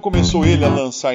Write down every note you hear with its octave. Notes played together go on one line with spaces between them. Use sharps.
F2 A2
F#3
F#2 D3 C#4
A#2 F#3 E4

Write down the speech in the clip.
começou ele a lançar